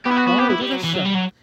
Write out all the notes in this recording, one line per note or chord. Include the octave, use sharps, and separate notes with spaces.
B3 G4
E4
F#4
F#4
G4
E4
G3
F#3
E3
F#3
G3
F#3